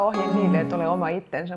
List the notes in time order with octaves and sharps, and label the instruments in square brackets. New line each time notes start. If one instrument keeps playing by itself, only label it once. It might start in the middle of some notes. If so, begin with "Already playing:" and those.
[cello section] G#3 [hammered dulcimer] C#4 C#5 F#5 [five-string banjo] G#4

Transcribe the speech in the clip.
ohje niille, että ole oma itsensä,